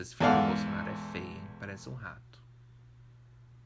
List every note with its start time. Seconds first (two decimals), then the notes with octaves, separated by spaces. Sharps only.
0.21 E2 G#2 A4 D5 F5 F#5